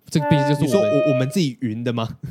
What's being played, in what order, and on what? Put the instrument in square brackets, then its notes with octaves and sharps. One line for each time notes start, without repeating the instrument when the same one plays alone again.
[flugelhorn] D4
D#5